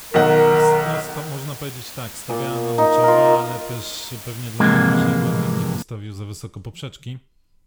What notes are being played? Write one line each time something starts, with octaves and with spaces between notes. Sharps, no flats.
B1 D#3 A#4 F#5
A#2
D#4
F4 A#4
F2 G#2 C3 E3 G#3 A#3